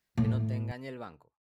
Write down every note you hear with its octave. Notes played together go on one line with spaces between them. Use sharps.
A2